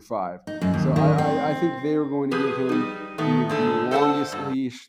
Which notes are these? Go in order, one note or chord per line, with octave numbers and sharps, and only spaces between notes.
D#4
F#2
D#2
D#3
C4
F3 G4 G#4 B4
G3 D#4
D#3 A3 B3
G#2 D3 A3 A4
A4 C5 D5 E5 F#5 A5
G2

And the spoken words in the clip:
five? So I, I, I think they're going to give him the the longest leash